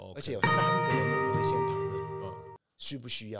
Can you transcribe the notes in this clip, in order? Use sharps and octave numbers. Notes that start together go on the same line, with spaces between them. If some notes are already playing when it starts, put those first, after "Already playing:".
B2 D#3 F3 A#4 D#5
A2 D3 C4 G4
F#2 A2 D#3